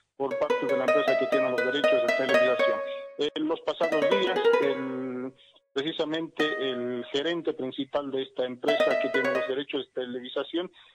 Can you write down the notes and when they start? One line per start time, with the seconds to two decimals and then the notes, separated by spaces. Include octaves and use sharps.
0.31 C#5
0.50 B4
0.69 C#5
0.88 D#5
1.08 E5
1.32 D#5
1.58 B4
1.84 D#5
2.08 E5
2.29 C#5
2.34 D#5
2.59 C#5
3.83 E5
3.92 D#5
4.02 C#5
4.11 B4
4.27 F#4
4.36 G#4
4.44 A#4
4.53 B4
4.62 C#5
6.40 D#5
8.68 E5
8.80 D#5
8.90 E5
9.14 B4
9.24 C#5
9.35 D#5